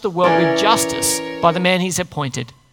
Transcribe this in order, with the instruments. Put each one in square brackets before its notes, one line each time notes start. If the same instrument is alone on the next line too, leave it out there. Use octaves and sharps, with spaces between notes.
[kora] E3 C#4 D5 [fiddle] A#4 C#5